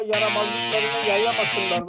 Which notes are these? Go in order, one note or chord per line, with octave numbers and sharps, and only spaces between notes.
A#2
C#3
A#2
A2
A#2